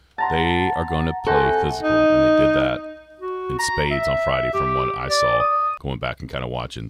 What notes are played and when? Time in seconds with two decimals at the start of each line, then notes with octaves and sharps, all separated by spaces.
0.18 F#5 A5 A#5 C6
1.27 C3 F#4 A4 C5 G#5
1.83 D#4
3.20 F#4
3.59 A#5
3.91 E5
4.54 G4
5.09 D5
5.39 D#6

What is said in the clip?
they are going to play physical, and they did that in spades on Friday from what I saw going back and kind of watching.